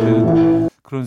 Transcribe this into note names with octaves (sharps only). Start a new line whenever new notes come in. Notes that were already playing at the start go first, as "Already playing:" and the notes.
Already playing: A#2 A3 E4 A4
A1 A2 E3